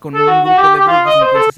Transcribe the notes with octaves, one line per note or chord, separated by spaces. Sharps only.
A4
F#4
F#4
G4
G4
F4
D#5
C5
A4